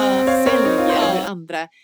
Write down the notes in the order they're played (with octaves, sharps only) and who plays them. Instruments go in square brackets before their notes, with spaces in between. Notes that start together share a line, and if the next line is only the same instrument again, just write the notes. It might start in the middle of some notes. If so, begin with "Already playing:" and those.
Already playing: [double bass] C4 [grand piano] D#5 F#5
[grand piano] C#5 F5
A#4 C#5
D#4
F4
C5 D#5
C#5 F5